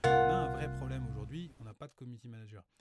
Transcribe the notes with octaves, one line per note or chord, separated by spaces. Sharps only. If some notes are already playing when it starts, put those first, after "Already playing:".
C2 C3 A#3 F4 A#4 F#5